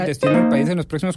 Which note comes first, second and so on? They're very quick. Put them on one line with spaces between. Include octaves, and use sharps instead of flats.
C5 D#5 D#4 A#3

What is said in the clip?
el destino del país en los próximos